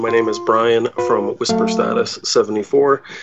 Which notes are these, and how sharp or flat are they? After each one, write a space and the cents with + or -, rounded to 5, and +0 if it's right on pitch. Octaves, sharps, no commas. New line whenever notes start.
F4 -5 C6 +0
F4 +40 B4 +0
F#3 +0 A3 +25 F5 +0